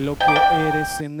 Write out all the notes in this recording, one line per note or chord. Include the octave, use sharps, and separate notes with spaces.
G5
D6
G5